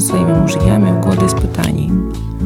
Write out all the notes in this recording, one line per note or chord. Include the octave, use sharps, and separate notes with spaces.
F#2 D#3 F#3 F#4
E4
F#2 D#3 F#3 C#4
F#4
E4
F#2 C#3 E3 F#4
G#4
C#3 E3 F#4